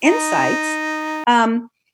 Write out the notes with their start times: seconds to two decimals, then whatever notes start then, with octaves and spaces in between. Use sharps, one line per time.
0.04 D#4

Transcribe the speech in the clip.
insights. Um,